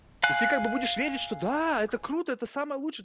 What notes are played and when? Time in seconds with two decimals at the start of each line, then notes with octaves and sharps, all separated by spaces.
0.23 F5 G#5 F#6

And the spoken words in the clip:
И ты как бы будешь верить, что да, это круто, это самое лучшее.